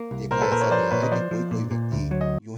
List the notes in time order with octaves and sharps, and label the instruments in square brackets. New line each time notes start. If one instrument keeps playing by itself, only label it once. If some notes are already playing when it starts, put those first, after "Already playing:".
Already playing: [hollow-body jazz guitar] A#3
C2
[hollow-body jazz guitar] A#2 [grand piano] A#4 C5
[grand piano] A4 B4
[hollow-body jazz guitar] A#2 [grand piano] A#4 C5
[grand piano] B4 C#5
[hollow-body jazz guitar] F3 [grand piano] C5 D5
[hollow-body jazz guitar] A#2 [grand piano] B4 C#5
[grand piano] D#5
[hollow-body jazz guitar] F3 [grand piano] C5 D5
[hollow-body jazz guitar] F3
A#2
A#2
D2
F#3
[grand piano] D#5